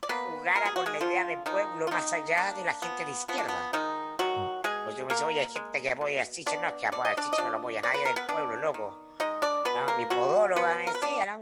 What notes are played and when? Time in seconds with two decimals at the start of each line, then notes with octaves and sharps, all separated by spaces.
0.03 D5
0.09 A#3 B3 B4
0.55 B2 A#4
0.65 G#4
0.76 F#4
0.86 G#3 G#4
1.01 D3 F3 F4
1.46 D#3 F3 D#4
1.87 F4
1.91 D#3 A#3 D#4
2.37 A#3 D4
2.82 F3 B3
3.28 F3 B3
3.38 D4
3.48 B3
3.73 D#3 G#3 D#4
4.19 D#3 F#3 F#4
4.64 B2 G#3 G#4
5.10 B2 A#3 A#4
5.56 G#3
6.01 B2
6.46 B3 D4 D5
6.92 D3 D5
7.05 D#5
7.17 D4 D5
7.33 D#5
7.38 F3 D4 D5
7.83 B3 D5
7.94 B4
8.05 A#4
8.16 B3 B4
8.29 B3 D4 D5
8.74 D#3
9.20 G#3 D#4 D#5
9.42 D4 D5
9.65 B2 B3 B4
9.88 A#3 A#4
10.10 B2 F#3 F#4
10.56 F#3 B3 B4
10.87 A#4
10.95 B4
11.02 B3 D4 D5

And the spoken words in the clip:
jugara con la idea de pueblo más allá de la gente de izquierda. Mm. Yo me dice, oye, hay gente que apoya a Sichel, no, que apoya a Sichel no lo apoya nadie del pueblo, loco. ¿No? Mi podóloga me decía, ¿no?